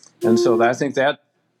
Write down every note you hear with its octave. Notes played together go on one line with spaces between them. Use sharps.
F4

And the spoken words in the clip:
and so I think that